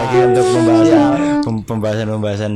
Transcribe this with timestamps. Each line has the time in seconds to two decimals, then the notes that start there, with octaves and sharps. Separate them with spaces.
0.14 F#4
0.56 E4
0.91 E4
0.97 D4
1.18 D4